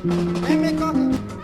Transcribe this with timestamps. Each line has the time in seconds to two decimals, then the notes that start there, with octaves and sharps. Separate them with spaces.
0.04 F3
0.49 D#4
0.94 C4